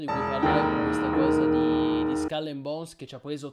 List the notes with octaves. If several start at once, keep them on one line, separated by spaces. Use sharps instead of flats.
E1 A5
D#2 D#3 G5
E1
D#2 D#3